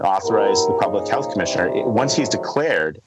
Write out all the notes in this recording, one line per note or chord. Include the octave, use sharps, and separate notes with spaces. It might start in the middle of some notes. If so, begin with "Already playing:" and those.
F#3 B3 E4 G4 A#4
C#3 F3 A#3 D#4 G#4
E3 G3 C4 D#4
F2 C3 D#3 F#3 A3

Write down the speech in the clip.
authorize the public health commissioner it, once he's declared